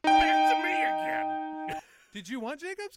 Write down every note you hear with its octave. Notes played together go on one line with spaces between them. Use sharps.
D#4 G5